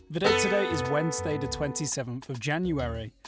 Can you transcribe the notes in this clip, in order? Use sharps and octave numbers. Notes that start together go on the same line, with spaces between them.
B3 A4